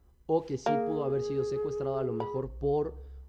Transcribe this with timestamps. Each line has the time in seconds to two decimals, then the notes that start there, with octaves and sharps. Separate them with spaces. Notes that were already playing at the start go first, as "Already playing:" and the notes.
0.66 A#3 G#4
2.20 B5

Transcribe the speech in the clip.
o que sí pudo haber sido secuestrado a lo mejor por